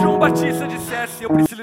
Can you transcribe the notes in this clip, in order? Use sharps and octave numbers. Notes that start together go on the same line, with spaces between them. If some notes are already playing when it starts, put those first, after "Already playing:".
Already playing: F#3 G#3
E3
D#3